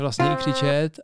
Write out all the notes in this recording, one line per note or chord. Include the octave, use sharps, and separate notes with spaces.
C4 F4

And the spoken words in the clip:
vlastně i křičet,